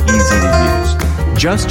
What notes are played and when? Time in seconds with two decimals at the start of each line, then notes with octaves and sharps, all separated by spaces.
0.08 C5
0.19 C5
0.31 D#5
0.42 E5
0.53 F4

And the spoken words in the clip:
easy to use. Just